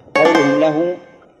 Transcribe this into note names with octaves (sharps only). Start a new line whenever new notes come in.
C#5
D4
C5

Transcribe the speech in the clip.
قولهم له